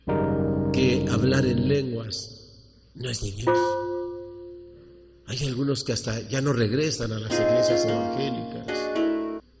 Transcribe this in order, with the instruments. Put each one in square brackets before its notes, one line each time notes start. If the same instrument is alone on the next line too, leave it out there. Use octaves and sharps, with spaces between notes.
[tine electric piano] G#1 F#2 C#3 G3 D#4 A#4
[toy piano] F4 C5 D6
[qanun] C4 D#4 F4 G#4
C#4 F4 C6
A#3
D4 F#4 G#4 D#5
A3 E4 A#4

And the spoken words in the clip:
que hablar en lenguas no es de Dios. Hay algunos que hasta ya no regresan a las iglesias evangélicas,